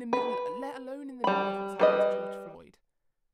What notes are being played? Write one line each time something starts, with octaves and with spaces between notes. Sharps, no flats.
B4
G3 B5
G3 B4 D#5